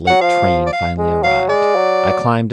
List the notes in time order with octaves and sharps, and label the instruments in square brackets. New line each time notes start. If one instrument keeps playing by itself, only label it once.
[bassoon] F#3 [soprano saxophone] F#5
[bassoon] F3 [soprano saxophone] F5
[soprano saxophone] D5
F5
[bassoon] G#3
[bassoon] F#3 [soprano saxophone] F5
[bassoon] G#3 [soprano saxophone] D5
[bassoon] F#3